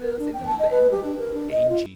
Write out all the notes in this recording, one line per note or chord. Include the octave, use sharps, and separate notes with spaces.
A#4
D4
G5
A5
D#5
B4
G4
D4
A#4
D4
D#5
F4